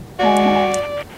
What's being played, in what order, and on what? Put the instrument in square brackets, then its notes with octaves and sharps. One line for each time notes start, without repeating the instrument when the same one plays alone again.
[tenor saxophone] F#4 [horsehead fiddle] D5